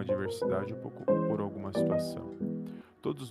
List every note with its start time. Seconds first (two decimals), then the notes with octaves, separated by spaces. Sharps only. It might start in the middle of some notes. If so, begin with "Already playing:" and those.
Already playing: A#2 F#3 B3
0.09 C5
0.25 A#4
0.42 B2 G#3 C4 B4
1.08 E3 G#3 C#4 C5
1.75 E3 G3 B3 D5
1.92 D#5
2.40 E3 G#3 B3